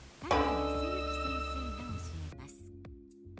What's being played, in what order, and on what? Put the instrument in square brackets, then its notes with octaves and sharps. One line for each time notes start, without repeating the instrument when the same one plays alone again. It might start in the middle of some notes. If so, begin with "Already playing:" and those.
[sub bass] C#2 [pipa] D3 [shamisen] C#4 B4 [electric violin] D#5 E6
[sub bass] E2